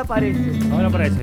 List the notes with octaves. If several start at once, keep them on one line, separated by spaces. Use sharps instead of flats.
F#2 D3 C4
B3
A3
F#2 D3 A3
G3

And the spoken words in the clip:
aparece. aparece,